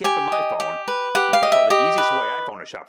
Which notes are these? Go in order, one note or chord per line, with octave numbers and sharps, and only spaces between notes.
G4 G#5
D#5
G4
B4
G4 F#5
F5
D#5
E5
G4 D#5
B4